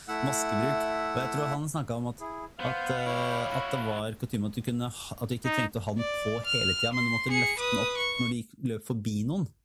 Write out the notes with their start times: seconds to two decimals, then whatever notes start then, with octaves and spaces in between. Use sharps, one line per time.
0.08 A3 E4 E5 F#5
2.20 E4 G#4
2.60 B3 C5 F5 G6
3.06 E4 G4 C#5 B5 C#6
3.52 E4 F#4
5.45 D#4
5.98 D5
6.45 F6
6.93 C6
7.28 G#4 C#7
7.58 B4 D#6
7.98 C#6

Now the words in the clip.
maskebruk. Og jeg tror han snakka om at, at, eh, at det var kutyme at, at du ikke trengte å ha den på hele tida, men du måtte løfte den opp når du løp forbi noen.